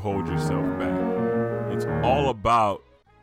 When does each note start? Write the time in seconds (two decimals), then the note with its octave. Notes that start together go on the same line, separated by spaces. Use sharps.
0.10 E2
0.28 D#3
0.46 F#2
0.64 F#2
0.82 F#3
1.00 A#3
1.17 A#2
1.34 A#2
1.51 G#3
1.70 A#2
1.88 D#2
2.05 D#2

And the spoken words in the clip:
hold yourself back. It's all about